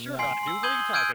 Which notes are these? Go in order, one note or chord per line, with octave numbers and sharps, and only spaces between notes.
G#5 C6 C7
C6 E6
D#6 G6 G#6 D#7 F#7 G7
E6 F6 G6 G#6 D7 D#7